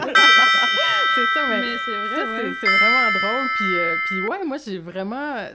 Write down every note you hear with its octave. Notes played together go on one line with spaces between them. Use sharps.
E6 G6 B6 D7 G7
E6 A6 C7